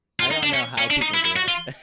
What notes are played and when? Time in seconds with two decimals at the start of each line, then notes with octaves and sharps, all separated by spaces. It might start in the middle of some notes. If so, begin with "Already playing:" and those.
0.20 F4
0.31 D#4
0.43 D4
0.54 C#4
0.78 C#4
0.90 D4
1.02 D#4
1.14 E4
1.25 E4
1.36 F#4
1.48 F4